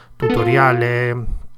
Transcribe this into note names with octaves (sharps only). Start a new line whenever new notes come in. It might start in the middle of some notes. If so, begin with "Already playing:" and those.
A4
B3
F4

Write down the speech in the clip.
tutoriales,